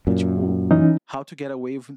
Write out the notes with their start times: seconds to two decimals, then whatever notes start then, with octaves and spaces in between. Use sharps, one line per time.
0.07 F#2 A#2
0.71 E3 C#4 D#4